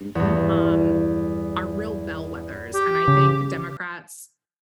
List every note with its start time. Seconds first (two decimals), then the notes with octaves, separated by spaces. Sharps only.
0.15 E2 G2
2.73 G4
3.08 C#3